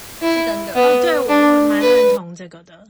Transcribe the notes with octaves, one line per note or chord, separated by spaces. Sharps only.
E4
B3
D4
B4